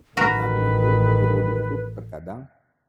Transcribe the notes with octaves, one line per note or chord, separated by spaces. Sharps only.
A1 D#3 F#4 A#4 B4